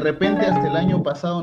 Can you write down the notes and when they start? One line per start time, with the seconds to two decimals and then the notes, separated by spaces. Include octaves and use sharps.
0.24 D4 G4
0.36 C#5 E5
0.51 C#3 G#4 G#5
0.88 C#3 E3 A3